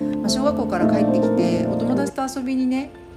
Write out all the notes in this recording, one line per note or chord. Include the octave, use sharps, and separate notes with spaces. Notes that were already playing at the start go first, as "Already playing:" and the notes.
Already playing: D3 A3 C4 D4
D3 A3 C4
A#2 F3 A3 C4 D#4 D#5
D4 D5
C4 C5
A#4
A#2 F3 A3 C4
G3